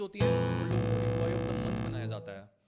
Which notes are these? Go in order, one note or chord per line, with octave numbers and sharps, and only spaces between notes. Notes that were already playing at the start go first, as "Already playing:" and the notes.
F2 A#2 E3 G#3 C4
B1 A2